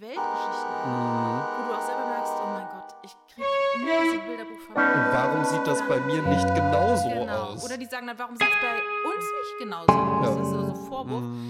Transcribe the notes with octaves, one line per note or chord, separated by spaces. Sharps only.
G#3 B3 D#4 G4 A#4 F#6
C#5
E4
B3 C#4 D#4 B4 D5 A5
F#2 F5
G#4 G#5
F#2 C#3 G3 A3 G#5 C6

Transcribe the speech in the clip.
Weltgeschichten an, Mhm. wo du auch selber merkst, oh mein Gott, ich krieg nie diese Bilderbuchfamilie. Und hin, warum sieht das bei Fernsehen mir sehe. nicht genauso genau. aus? Oder die sagen dann, warum sieht es bei uns nicht genauso aus? Ja. Mhm. Das ist also Vorwurf.